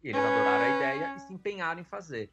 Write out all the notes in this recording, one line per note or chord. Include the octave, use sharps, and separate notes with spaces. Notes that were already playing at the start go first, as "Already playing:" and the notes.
C#4 B4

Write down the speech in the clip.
E eles adoraram a ideia e se empenharam em fazer.